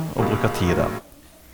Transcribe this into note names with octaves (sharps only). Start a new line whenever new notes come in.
C#2 B2 G3 A#3
A#1 A2 F#3 A#3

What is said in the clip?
og bruke tid der.